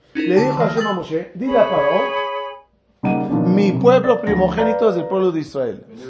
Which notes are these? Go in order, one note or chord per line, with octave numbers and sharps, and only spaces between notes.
C#4 D#4 E4 A#4
D3 G5 A5
E3 A#3
G5 D#6 E6 A6 F#7
G#4 C#5 G#5 B5
C#3 G3 A#3 D#4 F#5 D#7
B2 D#3 F3 A#3 C#4 D4
F#2 C3
D5 A6
D2 F3 A#6
B4 D5 F5 G5 A#5 G6